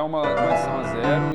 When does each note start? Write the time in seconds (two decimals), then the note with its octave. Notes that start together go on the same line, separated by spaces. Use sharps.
0.23 C2 B4 D5
0.37 D5 F5
0.44 E3
0.50 E5 G#5
0.63 C2
0.84 C2
1.03 D3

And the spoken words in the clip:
uma, uma adição a zero